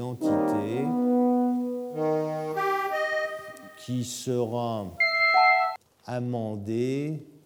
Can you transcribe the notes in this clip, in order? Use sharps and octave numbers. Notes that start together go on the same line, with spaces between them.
D#3 G3 A#3 C4 C#4 D#4
B3
D#3
G4
D#5
E5 C7
F#5 A5